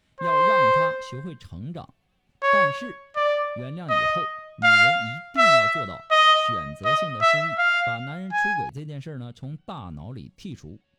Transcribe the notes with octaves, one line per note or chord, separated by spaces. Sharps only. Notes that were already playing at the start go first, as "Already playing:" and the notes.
C5
C#5
D5
D#5
F5
E5
D#5
D#5
E5
F5
G#5